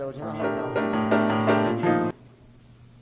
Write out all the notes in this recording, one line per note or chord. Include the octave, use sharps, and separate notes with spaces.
A2
A3 D4 G4 A#4
A2
A3 D4 G4 A#4
A2
A3 D4 G4 A#4
A2
A3 D4 G4 A#4
A#2
F3 A#3 D#4